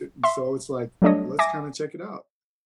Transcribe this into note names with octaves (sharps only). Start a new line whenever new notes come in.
E5 C6
F#3 G3 A3 D4 C#5 D#5
E5 G#5 D6 A#6